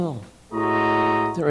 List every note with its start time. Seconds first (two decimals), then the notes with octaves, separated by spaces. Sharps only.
0.52 A2 G#3 A3 F#4 D#5 A#5